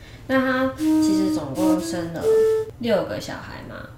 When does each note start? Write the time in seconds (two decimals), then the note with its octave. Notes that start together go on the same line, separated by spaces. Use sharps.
0.79 D#4
1.57 D#4
1.79 E4
2.22 A4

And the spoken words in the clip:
那他其实总共生了六个小孩嘛。